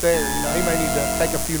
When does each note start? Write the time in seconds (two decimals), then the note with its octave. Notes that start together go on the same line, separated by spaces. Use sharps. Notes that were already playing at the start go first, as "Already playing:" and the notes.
0.13 D2 G#5 A6
0.46 F#1 E5 F5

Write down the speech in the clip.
there. You know, he may need to take a few